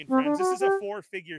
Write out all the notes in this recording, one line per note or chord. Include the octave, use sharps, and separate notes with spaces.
C4
D4
F#4
G4